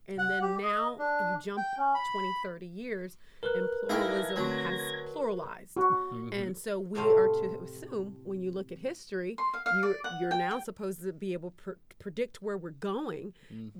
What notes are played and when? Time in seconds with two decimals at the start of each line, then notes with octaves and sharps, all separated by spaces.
0.18 F#5
0.42 G4
0.63 D#5
0.99 D4
1.57 G5
1.77 C#4
1.94 B5
3.43 A#4 B4 F#6
3.89 G#2 E4 A4 F5 G5 G#6 A#6
4.36 D2 F#3 C4
5.76 F#4
6.95 A2 C3 C4 A4 C5 F5
9.38 C6
9.54 F5
9.66 F5
9.83 D5
10.04 F#5
10.31 G5
10.51 G5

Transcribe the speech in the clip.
And then now you jump 20, 30 years and pluralism has pluralized. Mm-hmm. And so we are to assume when you look at history, you're you're now supposed to be able to pr- predict where we're going mm-hmm.